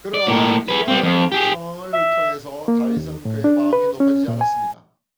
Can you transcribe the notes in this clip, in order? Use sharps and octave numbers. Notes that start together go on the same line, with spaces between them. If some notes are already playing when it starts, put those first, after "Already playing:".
D5
A2 A#3
G#4 B4
G3 C4
F2
G4 G#4
E5
A#3
D#2
A2
D4
B4
C#4
A#2
G#5